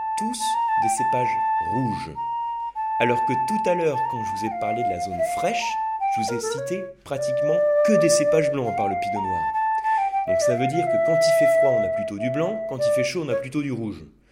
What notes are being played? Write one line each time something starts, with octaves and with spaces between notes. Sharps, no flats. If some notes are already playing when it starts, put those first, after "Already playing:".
Already playing: A5
A5
A#5
A5
G5
A5
A#5
A5
A5
A#5
A5
G5
F5
F5
E5
F5
A#5
A5
G5
A#4
A4
A#4
C#5
C#5
D5
F5
G5
F5
A#5
A5
A5
A5
G5
G5
E5
D5
E5
F5
F5
E5
E5
D5
C#5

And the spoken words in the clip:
tous des cépages rouges. Alors que tout à l'heure, quand je vous ai parlé de la zone fraîche, je vous ai cité pratiquement que des cépages blancs par le pinot noir. Donc ça veut dire que quand il fait froid, on a plutôt du blanc, quand il fait chaud, on a plutôt du rouge.